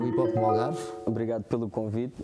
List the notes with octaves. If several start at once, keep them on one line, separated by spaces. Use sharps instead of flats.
E4
F4
C#5
F#5
A4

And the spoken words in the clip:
o hip hop do Algarve. Obrigado pelo convite.